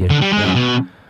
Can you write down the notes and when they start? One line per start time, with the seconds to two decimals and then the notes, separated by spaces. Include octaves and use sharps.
0.10 D3
0.21 G3
0.33 G#3
0.44 F#2
0.55 B2